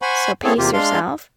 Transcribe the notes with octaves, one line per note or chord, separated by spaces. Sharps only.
C5 F#5 G#5 B5 C#6
B3 C4 E4 G#4 A4 C#5
E2 C3 A#3 F4 G4
G#3 D4 F5 C6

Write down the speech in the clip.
So pace yourself.